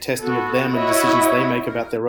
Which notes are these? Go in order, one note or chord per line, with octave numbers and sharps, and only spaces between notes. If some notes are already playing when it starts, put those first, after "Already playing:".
B3 F#4 A4
E4 F#4 C#5 D#5
A#4